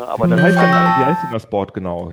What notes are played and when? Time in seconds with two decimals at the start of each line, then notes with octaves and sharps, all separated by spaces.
0.23 F3
0.37 C#5 G6
0.57 G5 C#6 A#6
0.69 G5 E6
0.86 A5